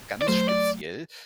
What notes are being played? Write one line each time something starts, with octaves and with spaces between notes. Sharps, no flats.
D5
F#3 A3 C5
D5